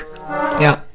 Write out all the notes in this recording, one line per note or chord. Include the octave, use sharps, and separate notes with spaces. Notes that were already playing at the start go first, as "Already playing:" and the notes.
Already playing: D#3
F#3
F#3 D4
D#4
F#2 D4
C#4